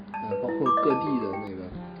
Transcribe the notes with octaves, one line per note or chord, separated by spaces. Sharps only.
A5
B4
E4
D6
D#5
A5
G4
G4
G5